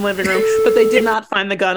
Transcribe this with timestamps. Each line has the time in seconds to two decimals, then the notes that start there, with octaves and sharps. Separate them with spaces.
0.35 A4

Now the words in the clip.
living room, but they did not find the gun.